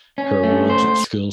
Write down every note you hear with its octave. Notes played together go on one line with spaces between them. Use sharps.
C#4
A3
C5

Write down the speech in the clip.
her awards at school,